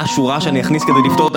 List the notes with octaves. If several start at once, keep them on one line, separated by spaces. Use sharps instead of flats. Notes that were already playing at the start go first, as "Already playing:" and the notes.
Already playing: A#5
B3
B2
F#3
E2
B3
C#6
C3 C6
F3 B5
A#5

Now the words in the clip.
השורה שאני אכניס כדי לפתור את